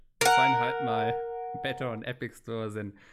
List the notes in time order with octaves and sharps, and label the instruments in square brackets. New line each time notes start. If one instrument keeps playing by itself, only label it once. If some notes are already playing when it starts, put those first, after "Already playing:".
[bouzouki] A#4 F#5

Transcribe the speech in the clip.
zweieinhalb Mal better on Epic Store than